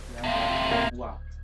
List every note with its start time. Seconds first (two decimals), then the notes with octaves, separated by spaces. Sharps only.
0.24 A2 C3 E5 F5 C6
0.71 A#3